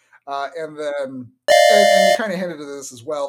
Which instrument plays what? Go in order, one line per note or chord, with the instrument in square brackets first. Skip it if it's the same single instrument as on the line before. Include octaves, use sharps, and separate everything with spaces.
[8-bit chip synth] D5 D#5 F5